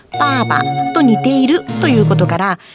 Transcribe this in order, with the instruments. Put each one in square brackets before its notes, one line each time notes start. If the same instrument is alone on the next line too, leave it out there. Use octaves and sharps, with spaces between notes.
[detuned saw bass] A#2 [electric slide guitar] F#5
[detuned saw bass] C#3
[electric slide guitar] A#2 [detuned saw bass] A3
[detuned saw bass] D#3